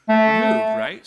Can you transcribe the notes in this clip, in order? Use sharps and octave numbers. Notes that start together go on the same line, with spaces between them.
A3